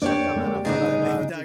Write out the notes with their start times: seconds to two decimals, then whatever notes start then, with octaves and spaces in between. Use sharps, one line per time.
0.02 F2 A#3 D4 G4 C#5 D5
0.35 F2 G#3 A#3
0.65 G1 A2 C#3 D4 D#4 G#4